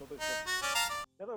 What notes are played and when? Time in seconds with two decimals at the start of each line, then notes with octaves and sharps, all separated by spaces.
0.20 D#4
0.47 F#4
0.62 C#4 D5
0.75 F5 A5 A#5
0.90 D5